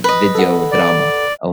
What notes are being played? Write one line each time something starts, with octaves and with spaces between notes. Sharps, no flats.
B4 D#5
A4 F#5
D5